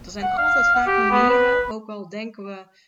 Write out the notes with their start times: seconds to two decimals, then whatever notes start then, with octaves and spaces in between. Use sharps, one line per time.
0.22 F#5
0.38 F5
0.75 F#5
0.87 G4
1.11 B3
1.29 B4